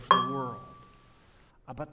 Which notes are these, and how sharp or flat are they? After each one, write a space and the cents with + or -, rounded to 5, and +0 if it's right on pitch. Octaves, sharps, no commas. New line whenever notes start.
D6 -20